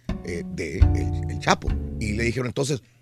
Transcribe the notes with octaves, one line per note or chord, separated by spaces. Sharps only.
F#3
F2 D3
D2 C#3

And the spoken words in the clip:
eh, de el, el Chapo. Y le dijeron entonces,